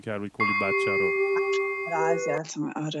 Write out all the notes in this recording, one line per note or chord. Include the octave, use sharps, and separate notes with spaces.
C#6 C7
G4
B4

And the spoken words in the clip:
کرد کلی بچه رو. آره.